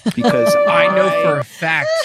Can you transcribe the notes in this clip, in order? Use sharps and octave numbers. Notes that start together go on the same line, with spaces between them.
D5
D5